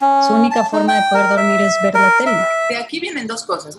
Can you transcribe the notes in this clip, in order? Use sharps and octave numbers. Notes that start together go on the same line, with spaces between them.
C#4
A5
D#4
G5
A#4
E5
A#4
E5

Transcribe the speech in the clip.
su única forma de poder dormir es ver la tele. De aquí vienen dos cosas.